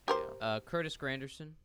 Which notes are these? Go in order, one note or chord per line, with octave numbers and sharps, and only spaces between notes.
G4 A#4 C5